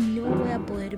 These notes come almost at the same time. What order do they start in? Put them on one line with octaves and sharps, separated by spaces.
D#3 E2 F#3 G2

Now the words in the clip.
no voy a poder